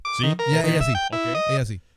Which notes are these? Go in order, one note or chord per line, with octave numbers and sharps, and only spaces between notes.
D6
D#3
A#4
D#3
E5
G5
E4
D#5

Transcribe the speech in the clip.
¿sí? Ya, ella sí. Ok. Ella sí.